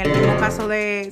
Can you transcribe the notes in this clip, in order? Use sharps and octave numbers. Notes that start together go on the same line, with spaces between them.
D3
C3
F2